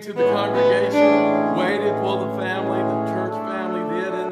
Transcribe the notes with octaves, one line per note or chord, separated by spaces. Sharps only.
A2 E3 G#3 B3 C#4 G#4
B3
A2 E3 G#3 C#4 D4 G#4
A2 E3 G#3 C#4 G#4
A2 E3 G#3 C#4 G#4
A3 D4 A4
A3 D4 A4